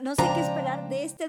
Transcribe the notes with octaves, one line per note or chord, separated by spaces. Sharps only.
C#3 F3 G#3 D4 C5 F5 G5 A#5